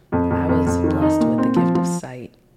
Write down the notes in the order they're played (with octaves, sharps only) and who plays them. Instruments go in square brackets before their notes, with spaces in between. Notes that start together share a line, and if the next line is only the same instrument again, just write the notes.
[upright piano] F2
F2
F2
F2
D#3
D#4
A#2
C4
F3
F3